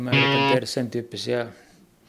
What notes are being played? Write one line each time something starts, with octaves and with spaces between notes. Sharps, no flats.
C#3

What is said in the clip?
mä yritän tehdä sen tyyppisiä